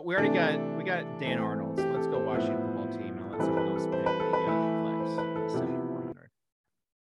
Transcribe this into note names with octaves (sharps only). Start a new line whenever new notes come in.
C3 E3 A3 D4 A4
E3 A3 C4
G4
A4
C5
A2 F3 B3 E4
A4
E3 G3 C4 E4 B4
A4
B4
A4
C5
B4
A4
B4
E3 A3 E4
C5
B4
A4
C3 F3 B3 E4 G4